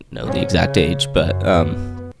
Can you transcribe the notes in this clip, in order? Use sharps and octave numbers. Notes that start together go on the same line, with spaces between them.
G#2 C#4
C#3
F#2
B3